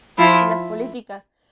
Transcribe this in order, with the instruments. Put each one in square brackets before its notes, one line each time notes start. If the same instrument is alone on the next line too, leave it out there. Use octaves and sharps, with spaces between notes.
[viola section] F3 F4 [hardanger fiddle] E4